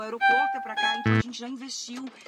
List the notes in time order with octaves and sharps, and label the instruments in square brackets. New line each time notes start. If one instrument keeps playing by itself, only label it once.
[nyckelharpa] G5
G#5
[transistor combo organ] A2